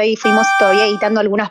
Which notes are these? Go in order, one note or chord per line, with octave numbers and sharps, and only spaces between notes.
G5 D6